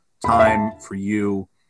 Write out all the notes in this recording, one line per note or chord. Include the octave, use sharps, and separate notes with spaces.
B5
F5
E5
A5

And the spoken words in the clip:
time for you.